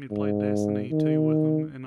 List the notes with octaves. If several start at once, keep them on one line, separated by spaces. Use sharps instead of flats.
G#2
D#3